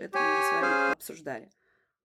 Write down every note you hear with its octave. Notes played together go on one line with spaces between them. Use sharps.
G4 C#5 G#5
C#4 G#4 C5 F5 G#5